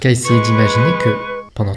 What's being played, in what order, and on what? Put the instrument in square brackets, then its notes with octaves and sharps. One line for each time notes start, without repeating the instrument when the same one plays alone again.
[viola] G#3 C#6 [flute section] B4